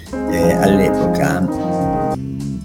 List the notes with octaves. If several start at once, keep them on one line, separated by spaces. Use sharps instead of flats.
G#3 C4
D#4
F3
C#3
C4
D#4
F3
C#3
C4
D#3 D#4
F3
C#3
G#3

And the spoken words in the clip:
Eh, all'epoca mh,